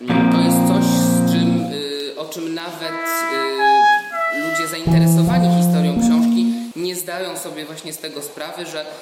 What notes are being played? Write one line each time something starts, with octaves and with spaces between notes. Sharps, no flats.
A#2 F3 A#3 C4
E4
G#5
E5
E3
F3
A#3